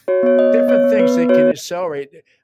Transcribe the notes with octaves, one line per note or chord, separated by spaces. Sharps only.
F#4 C#5
B3 C#5
B3 D#5
B3
B3 C#5
B3
B3 B4
B3
F#4 C#5